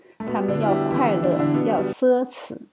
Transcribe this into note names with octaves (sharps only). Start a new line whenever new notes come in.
A3
B2 B3
D3 D4
E4
G3 G4
E3 E4
D4
E4
D3 D4
B2 B3
G3